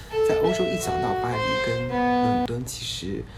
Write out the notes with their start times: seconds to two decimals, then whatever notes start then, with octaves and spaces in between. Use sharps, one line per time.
0.11 A4
0.46 E5
0.83 F#4
1.32 C5
1.90 B3